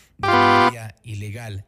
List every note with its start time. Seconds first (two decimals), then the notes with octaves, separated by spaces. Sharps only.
0.23 G4
0.28 F4
0.33 B3